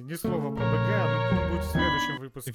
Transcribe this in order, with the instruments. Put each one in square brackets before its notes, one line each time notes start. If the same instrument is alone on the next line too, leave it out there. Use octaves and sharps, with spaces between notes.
[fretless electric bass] C#3 A3
[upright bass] A#1 [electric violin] A#4 C#5
[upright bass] G1 D#2 [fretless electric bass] F#3
[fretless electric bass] D#3 B3 D4 [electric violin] B5 G#6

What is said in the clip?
Ни слова про БГ, а ну он будет в следующем выпуске.